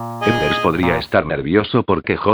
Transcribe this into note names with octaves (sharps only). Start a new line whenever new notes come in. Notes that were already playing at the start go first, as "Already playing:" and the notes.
Already playing: A#2
G#4 D#5 G#5
A#2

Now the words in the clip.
Enders podría estar nervioso porque